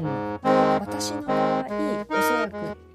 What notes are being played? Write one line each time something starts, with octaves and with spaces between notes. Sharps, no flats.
G#2
D#3 G#3 C4
G#2
D#3 G#3 C4
G#3
D#4 A#4 D#5
G#3